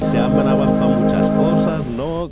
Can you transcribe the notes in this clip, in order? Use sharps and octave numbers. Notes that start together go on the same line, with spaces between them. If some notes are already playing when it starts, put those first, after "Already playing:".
D#3 G#3 C4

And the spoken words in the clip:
¿Se han avanzado muchas cosas? ¿No?